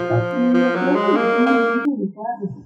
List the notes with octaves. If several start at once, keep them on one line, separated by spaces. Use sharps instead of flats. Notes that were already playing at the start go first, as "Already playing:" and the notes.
Already playing: F3
F3
F#3
G#3
A#3
A#3